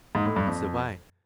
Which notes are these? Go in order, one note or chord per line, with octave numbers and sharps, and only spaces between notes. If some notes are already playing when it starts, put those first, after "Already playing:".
G#2
A2
G2
F2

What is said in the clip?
此外，